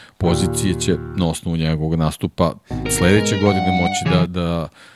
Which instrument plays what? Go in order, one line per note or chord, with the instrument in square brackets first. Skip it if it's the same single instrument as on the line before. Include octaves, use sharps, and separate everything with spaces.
[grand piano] D#2 A#2
[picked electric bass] G#1 B2
[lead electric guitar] A#4
[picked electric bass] G#2 B2 G#3
[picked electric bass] G2 [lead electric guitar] F#5
[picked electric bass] C#3 [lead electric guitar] E3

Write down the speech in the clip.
pozicije će na osnovu njegovog nastupa sledeće godine moći da, da